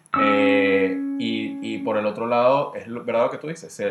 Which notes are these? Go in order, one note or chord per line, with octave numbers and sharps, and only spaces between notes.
C#4 E6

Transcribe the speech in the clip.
Eh, y, y por el otro lado, es lo- verdad lo que tú dices, se